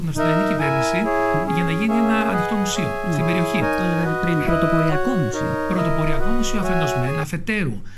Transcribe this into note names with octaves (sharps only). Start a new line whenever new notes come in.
D#4 A#4 E5
E4 A#4 E5 G#5
E4 G#4 C#5
C#4 G#4 C#5
A#3 C#4 G#4 C#5 E5
G#4 B4 D#5 F#5
G#4 C#5 E5 G#5
E4 G#4 C#5 G#5
D#4 A#4 C#5 G#5
F#4 B4 D#5
E4 B4 D#5
F#4 C#5 F#5
D#4 A#4 C#5
E4 A#4 D#5
F#4 B4 D#5 F#5
F#4 C#5 E5 G#5
G#4 C#5 G#5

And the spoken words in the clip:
την Αυστραλιανή κυβέρνηση για να γίνει ένα ανοιχτό μουσείο ναι. στην περιοχή. Το έλεγατε πριν, πρωτοποριακό μουσείο. Πρωτοποριακό μουσείο αφενός μεν, αφετέρου.